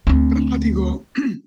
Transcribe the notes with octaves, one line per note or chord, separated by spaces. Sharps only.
D2 C4